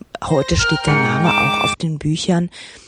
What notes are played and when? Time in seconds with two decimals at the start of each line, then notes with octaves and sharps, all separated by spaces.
0.25 C5 A#6
0.59 A#4 G5 F6
0.88 G#2 C#7
1.27 D6 E7